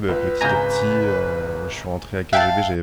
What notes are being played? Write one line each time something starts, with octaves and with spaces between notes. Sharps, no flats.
C#2 B4
G#1 C#3 G#5 A#5 G6
E5 F5 G5 A5 F#6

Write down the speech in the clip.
bah, petit à petit, euh, moi je suis rentré à KGB, j'avais